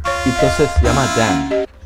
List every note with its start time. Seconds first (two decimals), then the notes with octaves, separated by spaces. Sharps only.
0.05 F4 C#5 C#6
0.36 D#5 F5
0.84 A#3 D4 E4 F4
1.27 C#4 F#5
1.51 G4 D#5